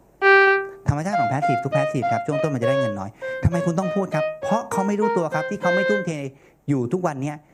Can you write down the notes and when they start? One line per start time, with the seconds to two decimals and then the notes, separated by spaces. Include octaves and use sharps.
0.22 G4
1.13 F5
1.42 F5
1.72 D#5
2.03 F5
2.32 D#5
2.62 C#5
3.22 C5
3.52 C#5
3.82 D#5
4.12 D#5
4.42 C#5
4.71 A#4
5.02 A#4
5.32 C5
5.62 C5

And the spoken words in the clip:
ธรรมชาติของแพสซีฟทุกแพสซีฟครับช่วงต้นมันจะได้เงินน้อยทำไมคุณต้องพูดครับ เพราะเขาไม่รู้ตัวครับ ที่เขาไม่ทุ่มเทอยู่ทุกวันเนี้ย